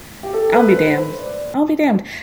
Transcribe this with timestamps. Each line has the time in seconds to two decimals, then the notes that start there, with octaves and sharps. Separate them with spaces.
0.23 G4
0.33 A4
0.55 B4
0.77 C5
0.98 C5
1.19 D5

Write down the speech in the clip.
I'll be damned. I'll be damned.